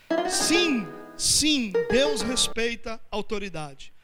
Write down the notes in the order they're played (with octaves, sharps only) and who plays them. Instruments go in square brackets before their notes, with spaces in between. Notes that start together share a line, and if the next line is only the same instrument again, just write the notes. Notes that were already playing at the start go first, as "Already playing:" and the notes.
[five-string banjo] E4
F4
F#4
G4
E3 G#3 B3 D#4 G#4
G#4
A#4
G#4
A4
E3 G3 C4 A#4